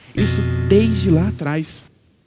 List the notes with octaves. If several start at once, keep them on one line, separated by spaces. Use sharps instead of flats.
F2 B2